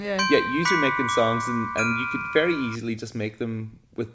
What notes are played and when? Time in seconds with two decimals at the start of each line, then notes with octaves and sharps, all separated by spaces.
0.19 C6 G6 D7
0.65 B5 D6 F#6 B6 C#7
1.09 D6
1.78 F6 D7 D#7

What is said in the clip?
Yeah. Yet you are making songs and and you could very easily just make them with